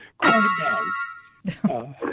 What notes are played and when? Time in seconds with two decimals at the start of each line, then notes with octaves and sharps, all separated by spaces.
0.23 C#6 E6 F6 A#6 B6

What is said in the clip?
quiet down. uh,